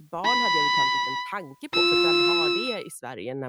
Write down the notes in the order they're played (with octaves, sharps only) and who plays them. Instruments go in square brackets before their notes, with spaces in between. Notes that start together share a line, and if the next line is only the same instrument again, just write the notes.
[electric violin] B5
[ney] F4 [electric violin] E6